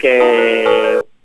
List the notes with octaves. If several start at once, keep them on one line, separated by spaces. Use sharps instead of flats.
E4 G4 F5 A5 D#6
C5
B4 G#5 A5 C#6 D#6
C#5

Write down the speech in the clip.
que